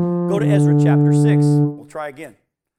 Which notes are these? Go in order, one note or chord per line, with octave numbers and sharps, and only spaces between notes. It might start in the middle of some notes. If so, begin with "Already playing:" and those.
Already playing: F3
D3